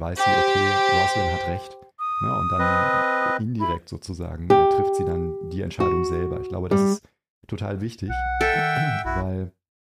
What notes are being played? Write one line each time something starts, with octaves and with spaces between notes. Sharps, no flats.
G4 C5
D#6
C4 B4 D#5
E4 B5
G4
F#4
G3
B1 F#5
A4 E5 G5 E6
D#3
A#1 E4 F#4